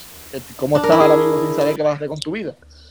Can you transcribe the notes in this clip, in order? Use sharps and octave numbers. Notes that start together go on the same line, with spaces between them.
D4
A#4
E4
G#4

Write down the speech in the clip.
eh, ¿Cómo estás ahora mismo sin saber qué vas a hacer con tu vida?